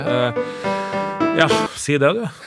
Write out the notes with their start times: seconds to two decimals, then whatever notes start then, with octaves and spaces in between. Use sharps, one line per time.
0.06 D4
0.36 B3
0.64 G3
0.93 G3
1.20 E4
1.50 A3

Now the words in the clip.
Ja, ja si det, du.